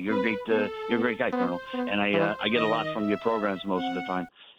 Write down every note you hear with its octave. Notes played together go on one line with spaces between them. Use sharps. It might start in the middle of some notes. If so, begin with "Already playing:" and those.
C4 B4
B3 A4
B3
B3 C5
B3
E3 C5
D#3 D#5
E5
C4 F#5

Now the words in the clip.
You're a great, uh, you're a great guy, Colonel, and I uh, I get a lot from your programs most of the time.